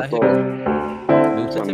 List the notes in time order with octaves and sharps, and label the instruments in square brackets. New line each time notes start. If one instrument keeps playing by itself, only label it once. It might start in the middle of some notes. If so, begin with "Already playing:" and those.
[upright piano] C3 G3
D2
D3 C4 E4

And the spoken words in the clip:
mensaje. todo. Me gusta O sea,